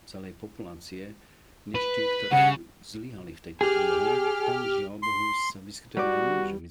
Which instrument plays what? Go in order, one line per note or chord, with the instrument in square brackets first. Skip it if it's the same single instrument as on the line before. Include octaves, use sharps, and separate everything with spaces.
[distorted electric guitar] B4
[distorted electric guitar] C#3 [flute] F#5
[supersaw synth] G4 F6 [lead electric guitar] G#4
[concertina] C6
[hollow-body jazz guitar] G3 B4 D5 [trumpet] F#4